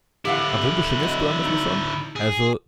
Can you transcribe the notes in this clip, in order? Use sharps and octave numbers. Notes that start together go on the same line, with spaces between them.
D3 E4 G4 F5 F#5
F#3 D#5
D#4
G#4